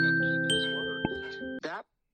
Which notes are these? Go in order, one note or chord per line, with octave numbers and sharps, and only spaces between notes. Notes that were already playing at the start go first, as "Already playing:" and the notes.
Already playing: C3 E3 G6
C4
A4 G7
A4
G4
C4